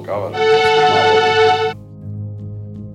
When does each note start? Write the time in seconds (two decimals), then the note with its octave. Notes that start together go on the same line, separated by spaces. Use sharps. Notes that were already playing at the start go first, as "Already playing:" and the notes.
0.31 A4 F#5